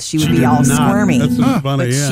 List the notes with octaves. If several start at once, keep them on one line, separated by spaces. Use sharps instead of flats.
F2 A#2 A3 B3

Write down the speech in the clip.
She would She be all not. squirmy. That's what's funny, But yeah.